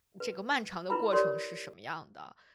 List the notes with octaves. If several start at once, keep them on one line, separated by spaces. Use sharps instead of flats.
B4
E4 F4 B4 A#5 B5
G4 A#4 C#5 D5 C6